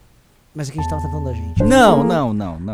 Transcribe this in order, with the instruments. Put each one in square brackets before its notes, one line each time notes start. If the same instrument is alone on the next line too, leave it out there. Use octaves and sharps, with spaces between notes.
[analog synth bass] E2 [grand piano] A5
[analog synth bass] D4 [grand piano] C5
[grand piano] A3 A#3 G#4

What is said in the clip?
mas aqui a gente tava tratando da gente. Não, não, não, não.